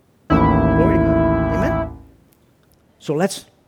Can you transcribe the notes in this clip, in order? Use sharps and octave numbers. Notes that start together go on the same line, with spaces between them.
A1 D#2 E4